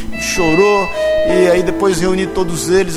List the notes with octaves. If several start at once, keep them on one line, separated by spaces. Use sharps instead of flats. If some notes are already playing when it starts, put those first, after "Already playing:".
E5
D#5